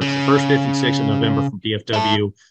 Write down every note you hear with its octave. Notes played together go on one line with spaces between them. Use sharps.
C#3
E4 A4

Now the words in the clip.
It's the first, fifth, and sixth of November from DFW.